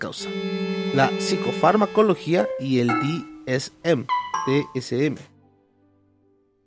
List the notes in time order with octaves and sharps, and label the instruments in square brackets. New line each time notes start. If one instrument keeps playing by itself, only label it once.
[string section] F#3 [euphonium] G3 [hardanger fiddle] A4 G#5
[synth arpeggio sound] C5
[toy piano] D#4 F#5 G5 [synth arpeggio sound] E6
[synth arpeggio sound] B5
[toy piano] A5 C6 C#6